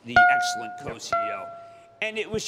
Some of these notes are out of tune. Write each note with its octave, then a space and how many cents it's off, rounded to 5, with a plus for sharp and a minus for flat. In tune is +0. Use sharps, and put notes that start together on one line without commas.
F5 +45
F5 -45